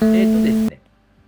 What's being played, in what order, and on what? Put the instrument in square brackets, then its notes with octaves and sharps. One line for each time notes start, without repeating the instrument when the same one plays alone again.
[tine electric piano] A3